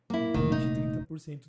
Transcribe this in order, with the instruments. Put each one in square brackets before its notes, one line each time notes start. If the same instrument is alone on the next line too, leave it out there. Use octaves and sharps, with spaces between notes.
[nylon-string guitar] A#3 E4
[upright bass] F1 A#2 [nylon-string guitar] D#3
[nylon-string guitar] D#4